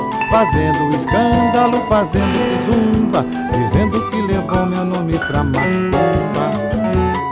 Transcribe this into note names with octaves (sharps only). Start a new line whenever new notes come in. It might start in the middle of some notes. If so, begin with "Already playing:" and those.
A5
D4 F5 A#5 B5 A6
B3 G4 A4 C5 A5 B5
D6
F#6
F#3 B6
F#4 G#4 C#5 F5
G#3
F#3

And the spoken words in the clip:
Fazendo escândalo, fazendo zumba, Dizendo que levou meu nome pra macumba